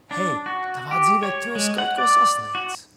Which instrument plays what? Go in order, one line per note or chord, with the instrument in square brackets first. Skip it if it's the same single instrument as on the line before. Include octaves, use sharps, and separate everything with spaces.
[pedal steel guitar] D4
F#4
G4
C#5
G#3
F#5
D5
F#4